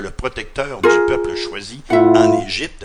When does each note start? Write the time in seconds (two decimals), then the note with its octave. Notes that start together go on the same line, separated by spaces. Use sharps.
0.83 F4 G#4 A#4
1.90 A2 E4 F4 E5 F#5